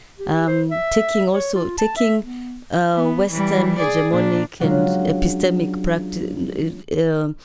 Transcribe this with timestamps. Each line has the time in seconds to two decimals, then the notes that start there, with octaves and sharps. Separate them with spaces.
0.19 G4
0.47 C5
0.71 E5
1.32 C#5
1.55 F4
1.78 A5
1.97 E5
2.22 B3
2.94 B3
3.30 E3 G3
3.79 G#4 D5
4.12 A#2 D4
4.60 F#3 G#3 C#4 D4 F4 F#4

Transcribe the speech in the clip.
um, taking also taking uh, Western hegemonic and epistemic practice, uh,